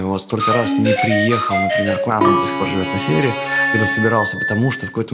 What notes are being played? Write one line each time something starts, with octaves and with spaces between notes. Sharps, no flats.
D#6
D#5
C#4
C5
F#5
D#5
D#6
F5
D#5
C#5
C#3 C#4 F4 B5 D6
A6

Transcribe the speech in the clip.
вот столько раз не приехал, например, к нам, она до сих пор живет на севере, когда собирался, потому что в какой-то